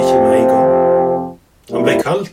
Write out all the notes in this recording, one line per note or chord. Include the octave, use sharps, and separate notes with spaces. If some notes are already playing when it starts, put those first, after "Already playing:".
Already playing: F2 C3 F3 C4 G4
A#2 G3 A#3 E4